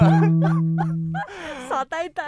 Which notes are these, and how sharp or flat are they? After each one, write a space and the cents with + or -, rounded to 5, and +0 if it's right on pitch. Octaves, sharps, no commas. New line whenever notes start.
E3 -15